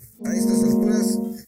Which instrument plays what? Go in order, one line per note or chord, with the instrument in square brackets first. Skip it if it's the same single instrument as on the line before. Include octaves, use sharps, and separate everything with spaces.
[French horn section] F#3 G#3 A#3